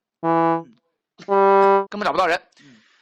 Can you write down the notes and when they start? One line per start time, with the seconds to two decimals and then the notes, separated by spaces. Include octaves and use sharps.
0.24 E3
1.30 G3